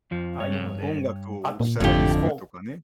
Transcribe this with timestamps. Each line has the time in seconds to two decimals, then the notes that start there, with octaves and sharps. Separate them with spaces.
0.11 F2 F3
0.40 G2 C#5
1.60 A#2
1.80 G#1 F2 A2 D3 A3 G4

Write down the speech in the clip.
ああいうので、音楽をオあとフィシャルにするとかね。